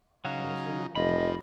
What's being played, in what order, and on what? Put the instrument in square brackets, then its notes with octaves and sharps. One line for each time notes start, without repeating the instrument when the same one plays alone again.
[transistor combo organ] C#3 D#4 [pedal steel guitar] F#3 F#4 F5
[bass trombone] F1 [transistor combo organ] F3 [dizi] D#5 [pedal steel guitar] B5